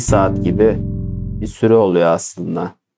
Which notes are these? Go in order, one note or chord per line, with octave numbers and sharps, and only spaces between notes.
F1 A2 G3 D4